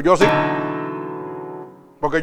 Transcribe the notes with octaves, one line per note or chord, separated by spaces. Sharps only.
B2 D3 E3 F#3 D#4